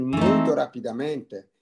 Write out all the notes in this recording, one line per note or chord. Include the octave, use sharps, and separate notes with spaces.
E3 A3 C4 D#4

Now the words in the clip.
muito rapidamente